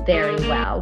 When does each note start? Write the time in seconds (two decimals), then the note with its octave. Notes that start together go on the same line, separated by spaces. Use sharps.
0.14 G#3
0.43 A#3